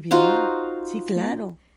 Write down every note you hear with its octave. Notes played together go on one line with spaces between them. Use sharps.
D#4 F4 F#4 C5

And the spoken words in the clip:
bien. Sí, claro,